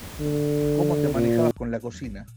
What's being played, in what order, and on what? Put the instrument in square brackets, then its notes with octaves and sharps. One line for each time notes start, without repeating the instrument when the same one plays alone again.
[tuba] D3
A#2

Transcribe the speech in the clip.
cómo te manejabas con la cocina.